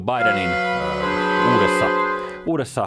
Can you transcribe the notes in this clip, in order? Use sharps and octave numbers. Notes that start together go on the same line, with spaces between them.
F#3 B4 F5
D4 G#4 C5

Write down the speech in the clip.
Bidenin ö, uudessa, uudessa